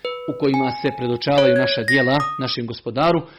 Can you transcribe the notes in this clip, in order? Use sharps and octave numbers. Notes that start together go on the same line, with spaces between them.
B4
G#5
C#5
G#6
A#6
D#6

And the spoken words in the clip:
u kojima se predočavaju naša dijela našem gospodaru,